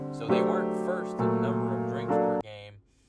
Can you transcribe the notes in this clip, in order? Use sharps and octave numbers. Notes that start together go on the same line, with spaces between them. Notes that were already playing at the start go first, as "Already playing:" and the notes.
Already playing: D3 G3 C4
F#3 A3 D4 G4 C5
A#2 F#3 A3
F#3 A#3 D4 A4